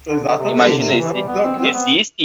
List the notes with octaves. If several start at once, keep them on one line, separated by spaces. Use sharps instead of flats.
D3
D3
C3
D3
C3
E3
G3
B3
C4
C4
B3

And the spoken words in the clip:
Exatamente. Imagina esse- Não, já- Existe